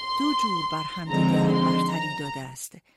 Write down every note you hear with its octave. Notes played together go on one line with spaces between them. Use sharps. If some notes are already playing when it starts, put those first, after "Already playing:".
Already playing: C6
D3 F3 G#3 C4 D#4 A#5
C6
A#5